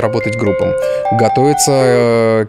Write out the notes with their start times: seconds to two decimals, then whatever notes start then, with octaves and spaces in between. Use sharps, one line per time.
0.02 C5
0.21 C7
0.47 C5
0.62 C5
0.82 D5
1.05 G5
1.29 G5
1.53 F#5
1.81 G#4